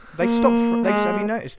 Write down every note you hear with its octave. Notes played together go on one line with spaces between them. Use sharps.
A#3
G#3